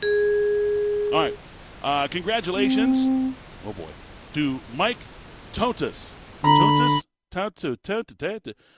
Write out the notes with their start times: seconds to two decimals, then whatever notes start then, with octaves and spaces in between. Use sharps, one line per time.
0.02 G#4
2.54 C4
6.44 D3 A#5 B5